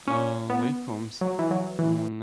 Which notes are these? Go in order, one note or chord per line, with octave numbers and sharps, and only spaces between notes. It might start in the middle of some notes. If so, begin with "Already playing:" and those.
C#4
B3
F#3
E3
F#3
E3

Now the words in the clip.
uh, likums. Un,